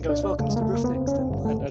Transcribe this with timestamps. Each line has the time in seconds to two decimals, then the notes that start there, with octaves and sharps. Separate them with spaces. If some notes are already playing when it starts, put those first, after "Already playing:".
Already playing: C2 A#2
0.09 D4
0.23 D4
0.38 F1 D#2 C#3 A3
0.50 G#3
0.56 A#3
0.61 A3
0.73 A#3
0.84 B3
0.95 C4
1.07 C#4
1.19 C4
1.30 A1 G2 D3
1.45 A3